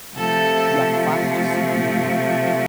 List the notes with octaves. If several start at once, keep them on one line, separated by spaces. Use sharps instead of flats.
C3 F3 A3 A4